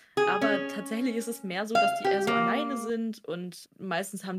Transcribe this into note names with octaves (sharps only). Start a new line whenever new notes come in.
G#4
C#4
F5
G4
A#3